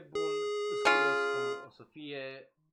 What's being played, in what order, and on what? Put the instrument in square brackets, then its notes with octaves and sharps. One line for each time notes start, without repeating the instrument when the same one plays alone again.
[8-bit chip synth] G#4
[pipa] C#4 F4